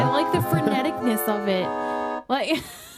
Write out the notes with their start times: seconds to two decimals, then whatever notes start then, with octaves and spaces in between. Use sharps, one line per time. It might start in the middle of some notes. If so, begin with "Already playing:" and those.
Already playing: C4 E4 G#4 C5
0.40 G#3 C4 F4
0.99 F4 A4 D5 F#5
1.59 B3 D#4 G#4 C#5